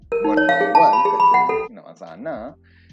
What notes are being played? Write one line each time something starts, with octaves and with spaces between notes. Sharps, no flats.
A#4
D#4
C#5
F5
G#4
A5
B5
G#4
B5
F#5
A4